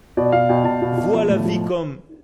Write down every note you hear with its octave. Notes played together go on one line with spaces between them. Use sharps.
B2 D5
B2 F5
B2 G5
B2 A5
B2
B2
F3
A2
F3